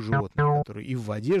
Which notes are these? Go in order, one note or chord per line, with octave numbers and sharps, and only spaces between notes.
C#3
D3